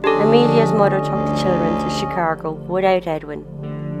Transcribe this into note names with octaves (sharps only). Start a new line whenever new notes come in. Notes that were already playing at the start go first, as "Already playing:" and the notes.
C#4 D4 G4 A4 D#5
D2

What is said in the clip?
Amelia's mother took the children to Chicago without Edwin.